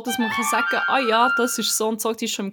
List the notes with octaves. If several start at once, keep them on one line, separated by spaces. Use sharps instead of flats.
G5
A5
C#6
D6
F6
G6
F6
D6
E6
G6
F6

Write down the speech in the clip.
dass man kann sagen ah ja, das ist so und so, die ist schon im